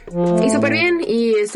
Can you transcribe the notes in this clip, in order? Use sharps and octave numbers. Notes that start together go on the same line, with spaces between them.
F3
A3
A2